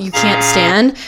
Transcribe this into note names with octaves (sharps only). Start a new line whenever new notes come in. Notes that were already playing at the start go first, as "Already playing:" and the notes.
A#2 C#4 G#4 F5 A#5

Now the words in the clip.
you can't stand,